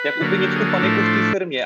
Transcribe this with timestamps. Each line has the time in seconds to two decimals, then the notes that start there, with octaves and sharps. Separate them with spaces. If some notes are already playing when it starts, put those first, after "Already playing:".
Already playing: B4
0.21 D3 F#3 A#3
0.44 G4
0.56 G#4
0.69 A4
0.82 A2 F3 A3 D4 A#4
1.03 C5